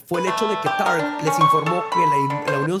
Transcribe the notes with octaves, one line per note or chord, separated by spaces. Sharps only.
B4
A3
G4
A#4
D4
C#4
C#6
A4
B5
D3
C5